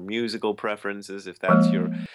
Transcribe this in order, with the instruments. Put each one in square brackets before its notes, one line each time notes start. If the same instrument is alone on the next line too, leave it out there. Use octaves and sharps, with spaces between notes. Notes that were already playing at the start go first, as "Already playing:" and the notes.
[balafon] F3 G#3 A#3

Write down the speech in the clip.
musical preferences, if that's your